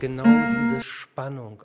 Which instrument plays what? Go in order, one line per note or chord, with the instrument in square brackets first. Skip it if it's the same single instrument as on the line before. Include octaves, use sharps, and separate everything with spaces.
[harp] A#3